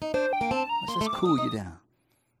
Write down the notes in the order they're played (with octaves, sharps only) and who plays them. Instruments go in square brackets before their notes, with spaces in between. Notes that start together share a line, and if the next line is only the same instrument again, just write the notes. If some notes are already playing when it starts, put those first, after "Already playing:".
[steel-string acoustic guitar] D#4
[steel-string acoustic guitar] D4 [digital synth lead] C5
[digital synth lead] G5
[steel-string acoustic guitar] A#3
[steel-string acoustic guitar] C4 [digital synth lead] A5
[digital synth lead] A#5
[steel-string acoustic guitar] A#3 [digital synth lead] C6
[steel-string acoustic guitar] A3
[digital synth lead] D6
[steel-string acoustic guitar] C4
[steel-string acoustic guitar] D4 [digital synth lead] D#6
[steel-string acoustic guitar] D#4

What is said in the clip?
Let's just cool you down.